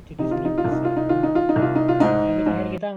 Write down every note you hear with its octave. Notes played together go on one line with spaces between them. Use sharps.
C3 D#4
F4
D#4
F4
C2
D#4
F4
D#4
D#3 F4
D#4
F4
D#4
C2
F4
D#4
F4
G#2 D#4
G#2